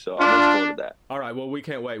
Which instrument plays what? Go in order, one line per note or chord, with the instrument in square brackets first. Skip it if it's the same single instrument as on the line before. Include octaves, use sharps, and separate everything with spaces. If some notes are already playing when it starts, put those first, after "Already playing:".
[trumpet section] D4 [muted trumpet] F4